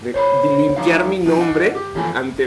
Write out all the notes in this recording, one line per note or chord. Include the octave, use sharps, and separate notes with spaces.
C5 C#5 B5
F3 D#4 F5
F2 F3
D#4 F#5
G4
E2 E3 F3 A4 G#5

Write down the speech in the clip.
de, de limpiar mi nombre ante